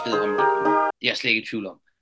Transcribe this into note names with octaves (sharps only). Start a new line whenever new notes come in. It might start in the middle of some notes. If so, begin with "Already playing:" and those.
Already playing: A#4 D#5 F5
G#4 C5
G4 A#4
D#4 G4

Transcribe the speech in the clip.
fed håndboldkamp. Det er jeg slet ikke i tvivl om.